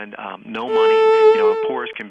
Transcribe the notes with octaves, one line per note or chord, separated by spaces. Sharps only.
A4